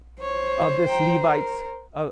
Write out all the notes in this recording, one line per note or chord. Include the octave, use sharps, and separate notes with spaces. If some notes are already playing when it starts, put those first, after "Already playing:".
C5 C#5
G5 A#5
A#4